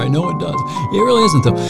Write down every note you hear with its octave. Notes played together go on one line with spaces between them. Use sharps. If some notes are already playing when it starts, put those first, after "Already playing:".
Already playing: D3 G3 C#6
C6
C6
B5
C6
C6
C#6
A#2 F3 G#3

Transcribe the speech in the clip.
I know it does. It really isn't, though.